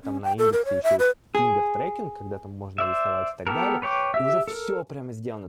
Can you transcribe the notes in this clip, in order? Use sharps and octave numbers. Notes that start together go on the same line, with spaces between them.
C#4
G5
A4
A#4
C#5
E5
B4
G#4
C5 D5 E5
B3 G4 A4 A#4
B4 C#5 G5 D6
G4 E5
A4 A#4